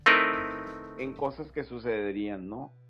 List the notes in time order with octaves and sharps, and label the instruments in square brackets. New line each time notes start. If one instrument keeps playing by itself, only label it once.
[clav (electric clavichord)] A3 C4 D#4 E4 A#4 B4